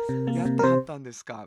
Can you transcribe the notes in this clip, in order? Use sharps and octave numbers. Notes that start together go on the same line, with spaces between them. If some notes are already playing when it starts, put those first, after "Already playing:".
Already playing: A#4
C3
A#3
C3
A#4
C3 C5